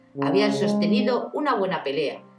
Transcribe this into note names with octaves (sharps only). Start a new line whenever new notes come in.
C#3
G#3